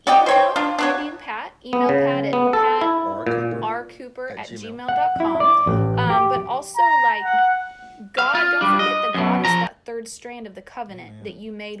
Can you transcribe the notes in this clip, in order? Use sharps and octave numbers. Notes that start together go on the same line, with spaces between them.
F#4 D5 D#5 G5
C5 C#5 G5
D4 F4
D4 F#4 C#5
B3
C#3
B3
A4
E4
A#2
F#5
E4
D5
A1
G4
A#5
F#5
F5
F4
G3 D4
D#5
F#2 B2
F3 A#5